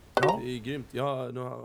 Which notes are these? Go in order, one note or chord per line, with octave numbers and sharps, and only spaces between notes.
B4
F#4
A#5